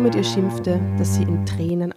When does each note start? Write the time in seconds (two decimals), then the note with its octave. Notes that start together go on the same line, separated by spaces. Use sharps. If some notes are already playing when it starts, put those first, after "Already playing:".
Already playing: A#2
0.66 G2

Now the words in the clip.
mit ihr schimpfte, dass sie in Tränen